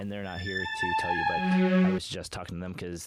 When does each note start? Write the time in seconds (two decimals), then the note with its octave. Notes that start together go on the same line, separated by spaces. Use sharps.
0.22 A6
0.58 A5
0.96 G#5
1.34 F#3